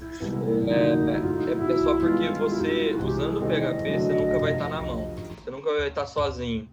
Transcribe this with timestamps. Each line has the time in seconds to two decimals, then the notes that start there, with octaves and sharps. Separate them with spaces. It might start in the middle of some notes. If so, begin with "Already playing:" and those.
Already playing: E4
0.20 C2 C3 E3 G#3 B3
0.66 F2 D3 F#3 A3 D#4
1.12 A#1 A#2 F#3 A3 E4
1.23 F4
1.35 D#4
1.45 E4
1.57 E2 B2 F#3 E4
2.03 G2 D#3 G#3 B3 F4
2.40 F4
2.48 C#2 B2 G3 E4
2.61 D#4
2.71 E4
2.83 F4
2.95 C3 E3 G#3 F#4
3.06 G4
3.18 G#4
3.29 A4
3.40 E2 C3 D#3 G#3 C4 D#5
3.48 D5
3.56 D#5
3.86 F#2 D3 F#3 A3 D4
4.31 F2 C3 F3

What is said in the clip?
é, é, é só porque você, usando o PHP, você nunca vai estar tá na mão. Você nunca vai estar sozinho.